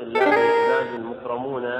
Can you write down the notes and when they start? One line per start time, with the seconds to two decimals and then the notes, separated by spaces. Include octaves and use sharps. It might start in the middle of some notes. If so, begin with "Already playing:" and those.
0.15 A4
0.20 G4
0.26 D4
0.31 G#4
0.36 A#4